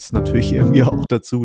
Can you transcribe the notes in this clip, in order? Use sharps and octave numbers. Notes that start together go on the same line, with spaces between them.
D2 G2 G3
C#3 E3 A#3 C4
D#1 A1 C#3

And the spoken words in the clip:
es natürlich irgendwie auch dazu,